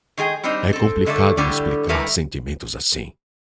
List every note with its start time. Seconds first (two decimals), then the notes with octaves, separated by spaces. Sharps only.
0.17 D#3 G#3 G#4 G5
0.43 G3 C4 D4 D#4
0.73 C4 A4
1.06 D3 G#3 A3 A4 D5
1.37 A2 D3 G3 G4 D5
1.89 D3 G3 A3 E4 A#4 B4